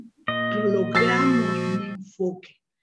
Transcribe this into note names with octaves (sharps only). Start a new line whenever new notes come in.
A#2 D#5
F3 F#4 E6 A6 C7